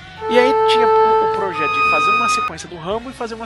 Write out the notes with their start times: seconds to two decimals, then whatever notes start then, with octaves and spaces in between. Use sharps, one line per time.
0.21 A4
1.57 D#6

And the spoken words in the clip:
E aí tinha o, o projeto de fazer uma sequência do Rambo e fazer uma